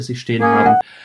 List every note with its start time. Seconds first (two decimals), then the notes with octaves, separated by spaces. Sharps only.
0.39 A#3 C#4 G#4
0.66 F#5